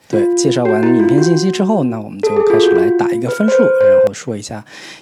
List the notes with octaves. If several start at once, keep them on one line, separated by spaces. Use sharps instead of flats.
F4
F#4
E4
F4
F#4
A4
G#4
F4
F#4
F4
B4
C5
B4
C5